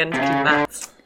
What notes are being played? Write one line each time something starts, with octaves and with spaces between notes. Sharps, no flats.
C3
C#3
D3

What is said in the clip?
en het klimaat.